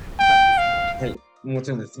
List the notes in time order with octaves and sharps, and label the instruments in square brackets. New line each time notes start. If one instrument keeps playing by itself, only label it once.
[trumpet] G5
F5